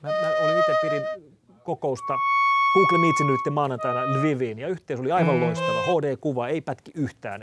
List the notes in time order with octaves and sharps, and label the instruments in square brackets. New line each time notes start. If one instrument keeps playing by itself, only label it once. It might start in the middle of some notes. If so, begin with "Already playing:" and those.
[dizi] D#5
[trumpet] C#6
D#5
[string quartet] E3
C5